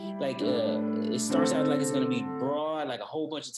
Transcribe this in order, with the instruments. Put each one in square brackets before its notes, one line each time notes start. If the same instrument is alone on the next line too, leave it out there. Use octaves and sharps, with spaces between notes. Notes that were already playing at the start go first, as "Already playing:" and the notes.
Already playing: [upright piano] G3 E4 G4
A2 A3 D4
D3 C4 A4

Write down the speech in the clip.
like uh it starts out like it's gonna be broad, like a whole bunch of